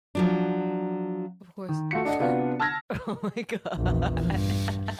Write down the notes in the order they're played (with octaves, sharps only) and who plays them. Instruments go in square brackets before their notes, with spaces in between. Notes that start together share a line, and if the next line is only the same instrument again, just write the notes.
[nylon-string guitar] F3 F#3 D4
[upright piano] D#3
A3 F4 F#4 C#7
D4 A4 D#5 F#5
C3 B3 D4 F4 F#4
A5 E6 F6 G#6 A#6
[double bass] A#1 E2
G2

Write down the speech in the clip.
of course. oh my god.